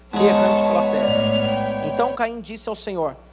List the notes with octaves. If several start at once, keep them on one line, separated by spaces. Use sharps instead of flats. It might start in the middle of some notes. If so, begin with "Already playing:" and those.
G#2 G#3 B3 C#5 A5 C#6
A2 D5 F6
G5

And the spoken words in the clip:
e errante pela terra. Então Caim disse ao Senhor: